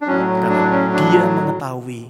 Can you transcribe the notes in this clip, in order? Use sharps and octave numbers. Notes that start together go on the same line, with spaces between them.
D4
A2 F#3 C#4
D4
C#4
D4